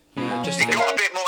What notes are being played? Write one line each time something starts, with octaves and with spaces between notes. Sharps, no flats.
B2 C#4 F4
B4 F5 G#5
F3 C#4
A#2 G#5
C#4 A#4 E5 F5 C6 F#6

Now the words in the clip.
Yeah. It just It got a bit more.